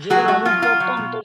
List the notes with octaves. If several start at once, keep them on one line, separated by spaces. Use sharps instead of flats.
F#3 F#4 G#4
A3 F#4
F#3 F4
F#3 F4
F#3
B2